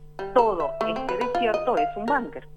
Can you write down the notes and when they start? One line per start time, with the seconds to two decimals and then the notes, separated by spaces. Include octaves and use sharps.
0.19 G3
0.39 A4
0.60 E5
0.81 A3
0.96 C4
1.09 B4
1.21 B4
1.35 F4
1.54 D#5
1.77 F5
2.08 A#4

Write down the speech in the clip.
todo este desierto es un búnker.